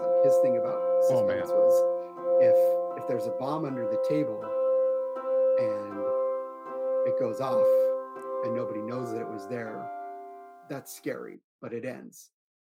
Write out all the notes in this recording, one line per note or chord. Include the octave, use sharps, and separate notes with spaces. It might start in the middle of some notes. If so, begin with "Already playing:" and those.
Already playing: F3 C4 E4
F3 C4 E4
F3 C4 E4
F3 C4 E4
C4 E4 B4 E5
C4 E4 B4 E5
C4 E4 B4 E5
C4 E4 B4 E5
C4 E4 G4 C5
C4 E4 G4 C5
C4 E4 G4 C5
C4 E4 G4 C5
D4 G4 D5 F5
D4 G4 D5 F5